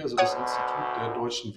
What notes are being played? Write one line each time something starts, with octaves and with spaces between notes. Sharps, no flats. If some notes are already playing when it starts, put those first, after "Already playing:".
D2 B2 C#5 F#5 D#6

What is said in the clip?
also das Institut der deutschen